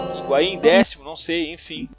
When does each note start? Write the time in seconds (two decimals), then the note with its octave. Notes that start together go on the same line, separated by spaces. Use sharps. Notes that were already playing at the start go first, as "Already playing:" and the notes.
Already playing: F2 D#3 F#3 C4
0.63 A#3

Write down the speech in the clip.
Higuaín em décimo, não sei, enfim.